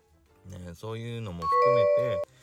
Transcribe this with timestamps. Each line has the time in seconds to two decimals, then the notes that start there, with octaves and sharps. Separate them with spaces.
1.42 C#6
1.52 B4
1.62 D5